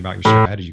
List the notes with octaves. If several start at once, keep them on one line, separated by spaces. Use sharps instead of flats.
A2